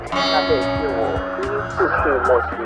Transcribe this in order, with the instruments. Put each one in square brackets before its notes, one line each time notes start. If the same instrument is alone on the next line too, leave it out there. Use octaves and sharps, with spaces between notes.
[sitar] F#2 C#4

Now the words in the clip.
那这也是我第一次去墨西